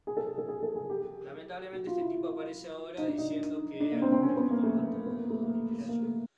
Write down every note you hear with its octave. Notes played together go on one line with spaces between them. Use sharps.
G#4
A4
A4
G#4
A4
G#4
G4
F#4
F4
E4
D#4
D4
D#4
D4
A#3
C4
C4
C#4
B3
A#3
A3
B3
A#3
A3
A#3
A#3
A3